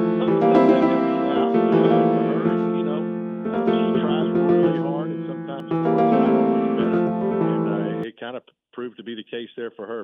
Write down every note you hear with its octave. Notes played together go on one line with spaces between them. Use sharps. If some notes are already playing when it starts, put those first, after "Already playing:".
Already playing: E3 F3 A3
E3 G3
G3 A#3
C4 E4
C4 E4
E4 G4
G3 A#3
F3 A3
E3 G3
A3
G3 A#3
F3 A3
A3
G3 A#3
F3 A3
F3 A3
F3
F3
F3
F3
E3
E3
G3 A#3
G3 A#3
A3 C4
G3 A#3
F3 A3
F3
F3
G3
A3
E3 G3